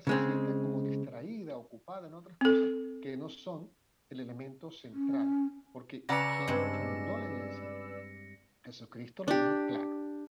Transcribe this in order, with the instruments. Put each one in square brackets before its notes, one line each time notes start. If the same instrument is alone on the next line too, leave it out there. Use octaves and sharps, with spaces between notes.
[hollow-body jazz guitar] C#3 G#3 C4
[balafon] C4 A4
[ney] C#4
[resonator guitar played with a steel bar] C#3 F#5 A#5 [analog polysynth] B4 D5 E6 [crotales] A#6 C#7
[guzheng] G2 G#3 C4
[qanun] D4 G4